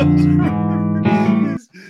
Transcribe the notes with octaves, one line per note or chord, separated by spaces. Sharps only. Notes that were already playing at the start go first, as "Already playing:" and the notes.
Already playing: F2 D3
G#2 E3
A2 E3 F#3 G#3
G3 A3